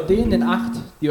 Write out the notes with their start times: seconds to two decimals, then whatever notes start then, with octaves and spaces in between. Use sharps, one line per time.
0.08 A#3
0.14 A3
0.19 D#4
0.25 E4
0.30 A#3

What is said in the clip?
denen in Acht, die